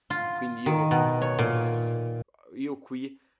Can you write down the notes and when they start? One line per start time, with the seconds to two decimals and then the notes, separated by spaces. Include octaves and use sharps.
0.10 F4
0.66 D#3
0.91 B2
1.22 C#5
1.39 A#2